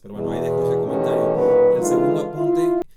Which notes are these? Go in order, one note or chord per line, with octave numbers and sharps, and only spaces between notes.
E2 B2
B2 D#3 E3 A3 C#4 G4
D#2 A#2 D#3 F#3 B4
D3 E3 G#3 D#4 F4
E4 F4